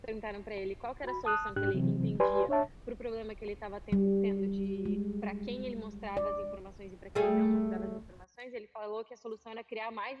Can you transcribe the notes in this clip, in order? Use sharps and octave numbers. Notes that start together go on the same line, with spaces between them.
F#4 B5
A5 D#6 F#6
G#2 D4 G4 F#6
C3 E3 F#3 C4
G4 B4 D5 G#5 C6
D4 C#5 E5 A5
G3
G#3
D5
G3 A3 G#4